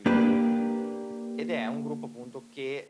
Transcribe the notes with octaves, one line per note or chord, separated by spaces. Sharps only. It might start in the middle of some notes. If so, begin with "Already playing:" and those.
A#3 D4 G4 B4